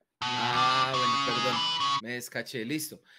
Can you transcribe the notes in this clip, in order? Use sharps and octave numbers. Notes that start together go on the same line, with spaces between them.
B2
D#2 D4
C#3
D#4 G#4
E3 B4
C#3